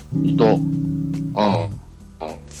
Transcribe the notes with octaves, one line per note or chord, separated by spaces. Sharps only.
B2 D#3 F3 F#3 C#4 D#4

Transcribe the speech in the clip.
伊藤。うん。うんうん